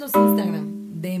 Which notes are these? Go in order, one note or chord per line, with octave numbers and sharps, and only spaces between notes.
G#3 D#4 G4 D5 B5